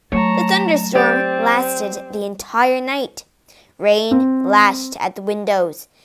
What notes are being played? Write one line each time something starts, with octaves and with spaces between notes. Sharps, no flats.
F#3 A3 C#5 A5 A#5
C4 G4 D5
C4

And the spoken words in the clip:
The thunderstorm lasted the entire night. Rain lashed at the windows,